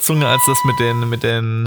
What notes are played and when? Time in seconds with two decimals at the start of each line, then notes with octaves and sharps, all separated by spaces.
0.19 B5